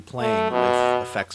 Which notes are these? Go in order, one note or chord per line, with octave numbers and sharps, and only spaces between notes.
A3
B2